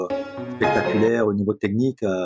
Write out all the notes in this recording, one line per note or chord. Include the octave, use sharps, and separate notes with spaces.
C#4
B2
C#3 G#3 F4 D#5 G#5
F#3 A3 C5